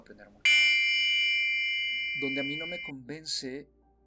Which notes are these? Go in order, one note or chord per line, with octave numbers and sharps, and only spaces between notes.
C7 D7 F#7